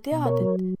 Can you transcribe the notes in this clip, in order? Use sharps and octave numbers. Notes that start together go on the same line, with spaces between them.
B2
A#4 C#5
F#3